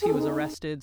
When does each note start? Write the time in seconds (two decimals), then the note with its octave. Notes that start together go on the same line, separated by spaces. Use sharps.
0.02 G#4
0.08 A4
0.13 C4
0.19 D#4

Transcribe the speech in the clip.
he was arrested.